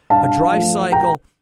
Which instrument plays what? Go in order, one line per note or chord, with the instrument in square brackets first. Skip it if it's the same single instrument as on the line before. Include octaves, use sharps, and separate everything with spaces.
[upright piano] G2 F5 A5
F3 A3
G5 A#5